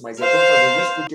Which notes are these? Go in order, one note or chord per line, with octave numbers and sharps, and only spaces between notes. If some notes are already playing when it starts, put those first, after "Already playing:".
C5 F5